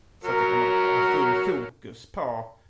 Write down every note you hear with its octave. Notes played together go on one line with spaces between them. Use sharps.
F#3 A#4